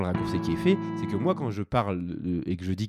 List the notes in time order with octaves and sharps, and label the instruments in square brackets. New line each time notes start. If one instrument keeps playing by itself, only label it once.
[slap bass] A2 E3 F#3 [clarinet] E4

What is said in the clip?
le raccourci qui est fait, c'est que moi, quand je parle et que je dis